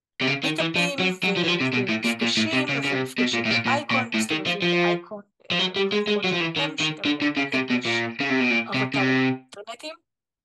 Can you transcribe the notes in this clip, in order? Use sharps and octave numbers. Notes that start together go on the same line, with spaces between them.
C3
C#3
D#3
E3
F3
F#3
F#3
F3
E3
F3
C3
B2
A2
A#2
A#2
A2
C3
C#3
C#3
C3
B2
A#2
A2
A#2
A#2
A#2
A2
D#3
F3
F3
F3
F#3
G3
G#3
G#3
F#3
F3
E3
D#3
D#3
D3
D3
C#3
C3
B2
A#2
C#3
C3
B2
A#2
C3
C#3
C3